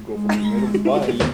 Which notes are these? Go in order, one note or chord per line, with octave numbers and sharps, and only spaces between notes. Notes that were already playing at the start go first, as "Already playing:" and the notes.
G#3